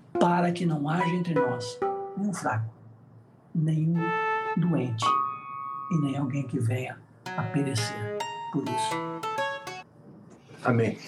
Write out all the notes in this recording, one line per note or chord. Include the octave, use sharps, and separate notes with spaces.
F4
B5
B4
G4
A4
C#6 D#6
F#3
G#3
A#5
A3
E3
A4
C#5
F#4